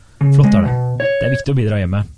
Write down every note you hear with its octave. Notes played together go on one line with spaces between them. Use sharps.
C#3
G#3
B2
C#5